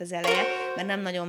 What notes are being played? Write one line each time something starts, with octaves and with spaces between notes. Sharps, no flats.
F#4 A#4 C5 C#5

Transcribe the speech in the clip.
az eleje, mert nem nagyon